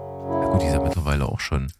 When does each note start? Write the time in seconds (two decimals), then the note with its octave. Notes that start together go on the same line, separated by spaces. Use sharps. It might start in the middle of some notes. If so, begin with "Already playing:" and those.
Already playing: F#2 C#3 F#3
0.29 E4